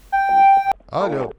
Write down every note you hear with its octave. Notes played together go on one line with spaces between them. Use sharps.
G5